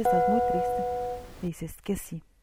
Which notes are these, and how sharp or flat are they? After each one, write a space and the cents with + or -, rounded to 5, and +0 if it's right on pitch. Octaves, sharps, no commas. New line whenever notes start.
B4 +0 F#5 -20